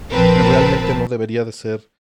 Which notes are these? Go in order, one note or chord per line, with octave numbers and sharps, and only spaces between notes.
A#1 F3 C4 A#4 B4 A5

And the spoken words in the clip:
realmente no debería de ser